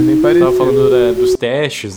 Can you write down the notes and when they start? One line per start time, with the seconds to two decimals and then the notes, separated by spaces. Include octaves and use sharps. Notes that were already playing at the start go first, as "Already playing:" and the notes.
Already playing: D#4
0.23 F4
0.46 F#4
0.69 G#4
0.92 F#4
1.16 F#4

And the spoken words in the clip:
bem parecido. Você tava falando né, dos testes,